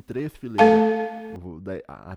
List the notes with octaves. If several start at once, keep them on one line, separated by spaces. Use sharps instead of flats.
A3 A4 F5 A5